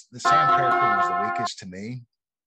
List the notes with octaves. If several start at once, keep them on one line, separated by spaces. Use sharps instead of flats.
C4 F4
F4
F4